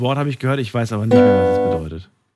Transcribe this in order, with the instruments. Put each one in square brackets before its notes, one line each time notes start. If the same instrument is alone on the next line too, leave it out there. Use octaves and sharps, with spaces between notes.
[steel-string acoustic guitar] G2 B3